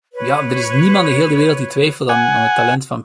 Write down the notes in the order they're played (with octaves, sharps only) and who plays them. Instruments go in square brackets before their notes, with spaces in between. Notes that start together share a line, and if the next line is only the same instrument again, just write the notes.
[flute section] B4 C#5
[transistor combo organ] F#5 G#5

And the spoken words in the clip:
Ja, er is niemand in heel de wereld die twijfelt aan, aan het talent van